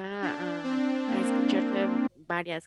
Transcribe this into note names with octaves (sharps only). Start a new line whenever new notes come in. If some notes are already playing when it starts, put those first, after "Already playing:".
D4
C4
A#3